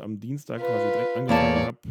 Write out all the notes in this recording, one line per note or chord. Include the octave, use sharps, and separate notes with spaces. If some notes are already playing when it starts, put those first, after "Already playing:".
F4 B4
E2 A#3 C#5 D5 A5